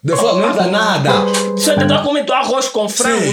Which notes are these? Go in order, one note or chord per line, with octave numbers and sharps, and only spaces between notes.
C#5 C6
F#3
G3 G#4 B4 C5
G2 D3 G5 F#6 G#6